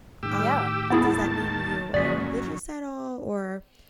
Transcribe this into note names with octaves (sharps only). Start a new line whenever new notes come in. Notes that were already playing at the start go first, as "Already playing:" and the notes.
A2 D#3 G4 E6
D#2 B3 E4 G#4 A5
F2 A#2 C#3 F#3 G#3 D5 B6
F#2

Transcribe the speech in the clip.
Um, Yeah. Does that mean you are religious at all, or